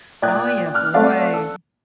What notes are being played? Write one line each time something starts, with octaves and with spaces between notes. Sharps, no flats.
A#2 D5 G5 D#6 F#6 G#6
D6 F6 F#6
A3 C4 A4 D5 F5 F#5
A4